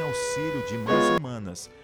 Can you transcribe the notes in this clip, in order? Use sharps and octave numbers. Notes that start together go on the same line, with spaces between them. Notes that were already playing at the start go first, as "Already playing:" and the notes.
Already playing: B4
G#3 B3 F4 C#5